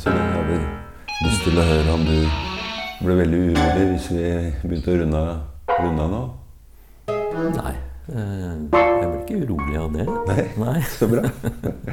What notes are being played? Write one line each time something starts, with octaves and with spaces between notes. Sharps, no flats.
E1 G#3 E6 G6
G#5
A#4
F#3
A#3
E3
D#4
C2
F#3
A3
F#5
C4 D4 F#5 G#6 A6
G#4 B4 F5 F#5 A#5 B5
G#4 D#5 E5
D#2 E3
F4 D5 A5 C6 C#6 E6
C#6
A#4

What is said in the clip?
sånn. Jeg hadde lyst til å høre om du ble veldig urolig hvis vi begynte å runde av nå. Nei, eh, jeg blir ikke urolig av det. Nei? Nei. Så bra.